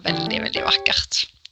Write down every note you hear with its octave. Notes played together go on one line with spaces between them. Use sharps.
D3 E3 D4 F#4 G4
A3
G4 C#5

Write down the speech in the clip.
veldig, veldig vakkert.